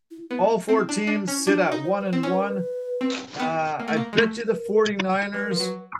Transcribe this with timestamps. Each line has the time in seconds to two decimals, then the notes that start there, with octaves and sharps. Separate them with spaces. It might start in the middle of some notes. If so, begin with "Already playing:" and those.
0.11 E4
0.30 B3 E4
0.69 C4 E4
0.89 D4
1.07 D4
1.28 C#4
1.39 E4
1.46 D4 F4
1.66 F#4
1.72 D#4
1.85 C5
2.00 B4
2.05 C5
2.13 C4
2.23 C#4 C5
2.32 B4
2.39 A#4
2.48 B4
3.01 C4
3.40 B3
3.80 A#3
3.88 A3
3.97 A#3
4.13 G#3
4.18 A3
4.46 B4
4.56 A#4
5.34 G3 B4
5.45 A#4
5.51 F3 B4
5.60 F#3